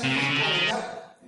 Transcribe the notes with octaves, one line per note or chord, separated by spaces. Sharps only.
C3
C#3
D3
D#3